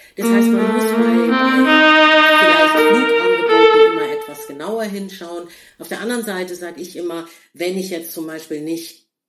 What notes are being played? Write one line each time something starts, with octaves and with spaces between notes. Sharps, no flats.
A#3
A3
A#3
C4
D#4
A#4
A4